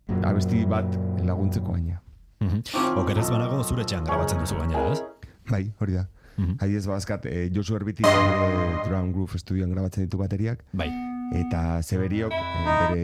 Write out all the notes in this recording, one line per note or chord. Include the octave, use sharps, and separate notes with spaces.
F#2 A#2 F#3
D#3 F3 C4 C#4 E4 D6
B1 A#2 A4 D#5 A5
F#1 C#4 D#4 G#4 C#5
C4 E4 G#4 A#4
G2 D#5 C6
B3
A2
F2
F2 E4
D#4